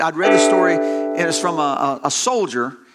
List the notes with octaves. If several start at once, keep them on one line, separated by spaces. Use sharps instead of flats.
D4 G4 A4 B4 E5 G5